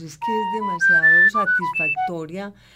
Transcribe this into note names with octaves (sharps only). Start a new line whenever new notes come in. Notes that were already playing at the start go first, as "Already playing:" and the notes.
A#5
B5
G6
A6
D6
F#6
B5
E7
F#5